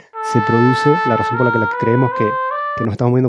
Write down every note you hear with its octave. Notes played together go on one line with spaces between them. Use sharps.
A4
A#4
B4
C5
D5